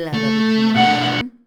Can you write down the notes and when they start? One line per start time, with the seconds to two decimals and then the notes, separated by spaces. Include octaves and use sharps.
0.14 A3
0.75 B2 D4 F#5